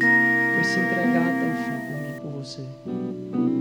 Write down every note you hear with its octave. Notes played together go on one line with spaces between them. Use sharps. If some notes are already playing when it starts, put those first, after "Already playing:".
A#3 A#6